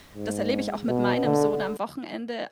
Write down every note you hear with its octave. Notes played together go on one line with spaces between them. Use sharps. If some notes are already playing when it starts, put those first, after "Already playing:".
G#2
B2
D3